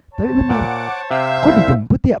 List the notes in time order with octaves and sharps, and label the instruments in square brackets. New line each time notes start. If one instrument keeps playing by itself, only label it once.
[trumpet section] C5 C#5 A5
[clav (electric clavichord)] A#2 [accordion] F#5 D6
[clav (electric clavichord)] C3 [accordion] C5 F5 E6 [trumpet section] E5
[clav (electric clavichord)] C2